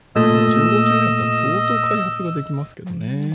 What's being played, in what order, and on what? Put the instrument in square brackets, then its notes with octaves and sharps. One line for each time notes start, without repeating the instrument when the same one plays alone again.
[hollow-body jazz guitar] A#2 A3 [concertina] D#5 E6